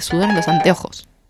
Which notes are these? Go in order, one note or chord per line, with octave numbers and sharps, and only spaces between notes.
B3
A#5
G#5
G#3
G5
B2